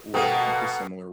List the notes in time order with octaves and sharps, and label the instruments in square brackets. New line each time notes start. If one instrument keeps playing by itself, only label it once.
[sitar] B2 A#3 [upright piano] A4 G5 D#6 [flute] F#5